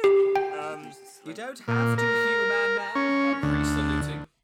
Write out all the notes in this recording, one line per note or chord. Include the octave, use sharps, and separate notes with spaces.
G4
G5
A#2
A#4
C#4
D2